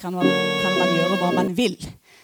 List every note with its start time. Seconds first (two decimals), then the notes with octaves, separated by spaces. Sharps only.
0.22 D3 F#3 A#3 D4 C#5
0.75 F#3 B3 E4
1.29 B2 G3 A#3 D#4